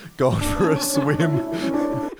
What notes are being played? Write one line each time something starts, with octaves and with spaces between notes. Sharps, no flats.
D4
C#4
C#4
E4
E4
C#4
D4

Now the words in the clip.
gone for a swim,